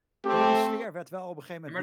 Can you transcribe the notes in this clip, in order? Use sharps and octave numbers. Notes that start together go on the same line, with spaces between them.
A3 C4 G4